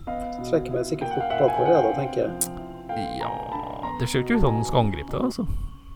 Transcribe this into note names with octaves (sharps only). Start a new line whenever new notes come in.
B3 D#5 F5
B2
E4
A#3 G5
F#5
F5
A#2 E5 F#5
G#5
G5
D4 F#5
F5 G5
C4
F3
E4
A3 F5 G5
A#2 G#5 A#5
D4 A5 B5
B3 A#5 C6
B2
A5
D#4 G#5 A#5
C#4
B2